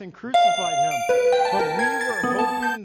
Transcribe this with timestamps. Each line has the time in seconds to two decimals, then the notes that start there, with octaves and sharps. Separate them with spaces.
0.34 F5
0.91 D7
1.09 B4
1.32 G5
1.45 A5
1.59 A#4
1.79 G#6
2.01 A6
2.24 B3
2.39 A5
2.63 G6